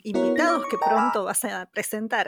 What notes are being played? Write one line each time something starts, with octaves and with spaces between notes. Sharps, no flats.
B3 E4 F#4 A#4 C#5
D#4 A#6
C#5 D6
C#6
A#4 D#5 G5 A5 A#5
G#5 A#5 B5 D6 E6 F6